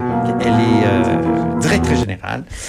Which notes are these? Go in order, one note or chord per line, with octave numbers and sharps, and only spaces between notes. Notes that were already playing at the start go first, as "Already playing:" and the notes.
Already playing: B2
F#3 A#3
B2
F#3 A#3
B2
A#3 E4
B2
A#3 E4
E3
A#3 E4
E3
A#3 E4
E2
B2 A#3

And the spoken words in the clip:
elle est euh, directrice générale